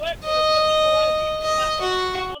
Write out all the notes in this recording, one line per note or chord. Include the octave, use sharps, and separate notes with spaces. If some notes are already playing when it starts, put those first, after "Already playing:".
D#5
D#5
F#4